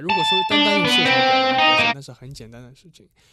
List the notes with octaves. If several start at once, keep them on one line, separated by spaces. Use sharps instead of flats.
A5
D4
B3
C4
D#4
A#3